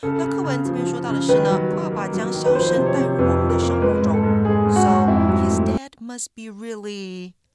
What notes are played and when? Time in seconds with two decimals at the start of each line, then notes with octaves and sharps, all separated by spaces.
0.03 C#3 A4
0.23 C#3
0.44 C#3
0.65 F3
0.87 F3
1.08 C#3
1.29 D#3 B4
1.50 F#3
1.71 F#3
1.92 A#3
2.13 F#3
2.34 D#3
2.45 B4
2.55 F3 C5
2.76 C3
2.86 C#5
2.97 C3
3.19 F2 B4
3.39 F3
3.49 A#4
3.60 A#3
3.82 G#3 B4
4.02 G#2
4.13 A4
4.23 G#2
4.44 G#3 G#4
4.65 G#2
4.76 F#4
4.87 G#2
5.08 F2 E4
5.29 F#3
5.50 A3